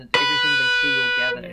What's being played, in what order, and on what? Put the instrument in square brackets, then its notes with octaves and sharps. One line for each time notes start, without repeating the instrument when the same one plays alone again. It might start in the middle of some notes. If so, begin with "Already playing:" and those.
[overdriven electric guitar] B4